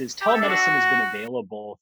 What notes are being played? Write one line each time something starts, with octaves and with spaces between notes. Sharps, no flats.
G4
E5
A4
D4
F#4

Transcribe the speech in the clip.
is telemedicine has been available